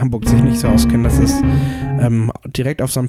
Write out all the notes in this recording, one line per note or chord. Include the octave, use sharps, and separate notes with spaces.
A3
C2 A#2 A#3
C#2 C#3 A#3
C#2 C#3
C#4
C4
C#4
D#2 C#3 C4
C#3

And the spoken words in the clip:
Hamburg sich nicht so auskennen, das ist ähm, direkt auf St.